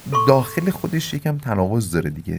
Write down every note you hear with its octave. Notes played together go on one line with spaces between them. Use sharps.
A4 C6 C#6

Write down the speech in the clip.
داخل خودش یکم تناقض داره دیگه.